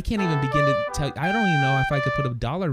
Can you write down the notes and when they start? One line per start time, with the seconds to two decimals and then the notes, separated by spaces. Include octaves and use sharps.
0.17 B3 E4 G4 A4
0.52 D5
0.86 B3 G4
1.21 G5
1.56 A3 G4
1.90 D5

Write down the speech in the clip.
can't even begin to tell i don't even know if i could put a dollar